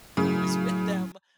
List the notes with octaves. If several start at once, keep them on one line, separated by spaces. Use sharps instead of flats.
F#2 A2 C#3